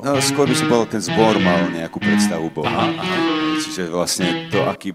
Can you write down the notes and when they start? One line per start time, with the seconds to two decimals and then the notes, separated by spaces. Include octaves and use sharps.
0.14 C#3
0.46 D#3
1.08 E3
1.19 D#3
1.29 E3
1.39 F#2
2.02 G#2
2.65 A#2
2.80 E3
3.02 F#3
3.15 E3
3.27 D#3
4.21 E3
4.53 C#3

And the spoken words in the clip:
No, skôr by som povedal, ten zbor mal nejakú predstavu Boha. Aha, aha. Hej, čiže vlastne to, aký